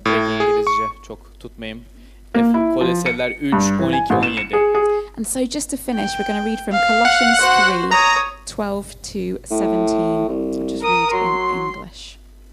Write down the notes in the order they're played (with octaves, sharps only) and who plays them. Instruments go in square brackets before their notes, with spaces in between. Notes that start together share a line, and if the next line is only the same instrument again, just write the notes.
[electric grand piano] A2
G#4
C#6
[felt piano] A#3
E4
F3
C#7
G2
E3
G#5
A1
E7
C#7
G#4
G#4
[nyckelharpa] G5
F5
[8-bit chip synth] F#5
[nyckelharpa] F#4 C5
[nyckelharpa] C#5 D#6 [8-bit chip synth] A#5
[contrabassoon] A2
C2
[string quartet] A#4 D#6
[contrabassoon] F#3 [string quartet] C6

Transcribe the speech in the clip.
Direkt İngilizce çok tutmayayım. F Koleseliler 3 12 17. And so, just to finish, we're going to read from Colossians 3 12 to 17. I'll just read in English.